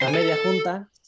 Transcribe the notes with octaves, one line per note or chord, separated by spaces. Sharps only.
C5
G#5
A4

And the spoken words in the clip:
a media junta,